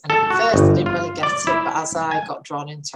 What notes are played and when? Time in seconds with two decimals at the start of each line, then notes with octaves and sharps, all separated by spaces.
0.10 A4
0.30 F#4
0.54 G1
0.86 F4
1.23 D5
1.47 E4
2.11 G#5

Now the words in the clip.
And at first, I didn't really get it, but as I got drawn into it,